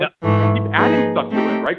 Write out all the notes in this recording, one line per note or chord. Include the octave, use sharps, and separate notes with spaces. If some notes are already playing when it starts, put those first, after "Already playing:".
G#2 E3 A3
F3 A#3 D#4 G#4 B4
A3 C4 D#4 G4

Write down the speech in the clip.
let's keep adding stuff to it, right?